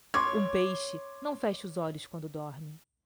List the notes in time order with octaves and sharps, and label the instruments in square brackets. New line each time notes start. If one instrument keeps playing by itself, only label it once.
[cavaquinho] C#5 [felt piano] C6 D6 G#6